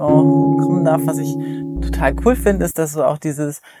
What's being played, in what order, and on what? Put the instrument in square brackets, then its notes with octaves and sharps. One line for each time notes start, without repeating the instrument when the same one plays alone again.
[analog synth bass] D3 [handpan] D#3 C#4 F4
[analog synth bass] A#1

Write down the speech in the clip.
auch so kommen darf, was ich total cool finde, ist, dass du auch dieses,